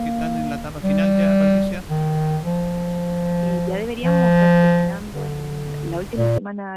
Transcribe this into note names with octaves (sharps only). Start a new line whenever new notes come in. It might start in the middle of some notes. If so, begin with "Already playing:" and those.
Already playing: A#3
G3
D#3
F3
F3
D3
A#2